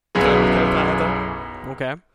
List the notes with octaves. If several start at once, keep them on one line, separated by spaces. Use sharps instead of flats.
B1 F#2 B3 E4 G#4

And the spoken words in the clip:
tror jag hennes karaktär hette. Okej.